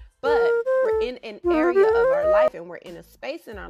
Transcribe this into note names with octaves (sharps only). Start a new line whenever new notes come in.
A#4
C5
A4
F4
D#4
F4
G4
A4
A#4
C5
D5
D#5